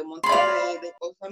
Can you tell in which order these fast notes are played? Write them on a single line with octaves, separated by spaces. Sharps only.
C6 B5 D5 F5